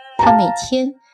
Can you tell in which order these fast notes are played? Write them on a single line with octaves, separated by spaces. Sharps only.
A#5 A5 F5